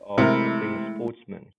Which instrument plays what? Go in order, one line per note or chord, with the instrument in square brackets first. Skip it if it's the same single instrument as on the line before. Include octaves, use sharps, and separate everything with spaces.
[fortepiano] C3 A#4 [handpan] G#3 A3 E4